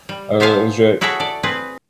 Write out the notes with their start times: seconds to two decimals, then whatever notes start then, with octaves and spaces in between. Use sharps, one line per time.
0.09 G3
0.40 B3 C5 E5 F5 G#5 A5
1.01 E4 F#4 G#4 A4 C#5 E5
1.20 A4 D5
1.43 C4 G#4 B4